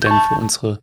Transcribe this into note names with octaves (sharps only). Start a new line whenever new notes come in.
A5 C#6 G6